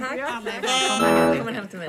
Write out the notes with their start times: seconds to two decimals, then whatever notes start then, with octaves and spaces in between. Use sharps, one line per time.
0.66 C4
0.99 E2 E6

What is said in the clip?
tack. Alla är välkomna helt Välkommen hem till mig.